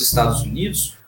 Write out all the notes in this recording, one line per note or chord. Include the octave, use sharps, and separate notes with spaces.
B1 B2 D3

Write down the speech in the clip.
Estados Unidos,